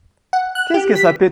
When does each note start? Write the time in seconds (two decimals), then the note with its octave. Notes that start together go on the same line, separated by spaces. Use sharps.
0.33 F#5
0.55 F#6
0.74 G4
0.95 B6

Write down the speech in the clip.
Qu'est-ce que ça peut